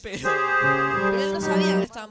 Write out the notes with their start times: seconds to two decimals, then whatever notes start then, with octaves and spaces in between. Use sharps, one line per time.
0.24 G4 G#4 C5
0.60 C#3
0.94 G3
1.41 F#3 G3 D#4 G4